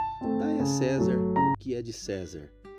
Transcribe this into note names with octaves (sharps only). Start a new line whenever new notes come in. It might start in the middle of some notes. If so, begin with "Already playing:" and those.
Already playing: A5
A3 C4
C#3
F#3 A3
C#3 A#5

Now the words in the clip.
dai a César o que é de César,